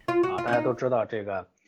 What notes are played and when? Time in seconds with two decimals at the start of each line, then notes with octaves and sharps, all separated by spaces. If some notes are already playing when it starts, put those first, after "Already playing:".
0.08 F4
0.23 F#4
0.38 F4
0.48 C#4
0.53 D#4